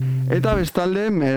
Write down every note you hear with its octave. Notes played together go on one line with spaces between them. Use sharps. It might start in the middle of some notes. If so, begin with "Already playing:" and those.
Already playing: C3
D3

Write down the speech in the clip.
eta bestalde,